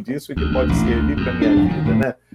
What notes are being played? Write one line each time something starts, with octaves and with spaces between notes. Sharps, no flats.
D2
D2
A1
D2
F2
D4
F2
D#3
A2